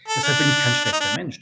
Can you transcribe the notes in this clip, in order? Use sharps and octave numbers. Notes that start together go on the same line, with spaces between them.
A4
D4
D4
D#4
D4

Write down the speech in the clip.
deshalb bin ich kein schlechter Mensch.